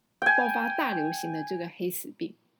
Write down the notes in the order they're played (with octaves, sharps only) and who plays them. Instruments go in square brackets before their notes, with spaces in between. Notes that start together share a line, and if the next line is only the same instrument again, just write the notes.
[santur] G5 G#5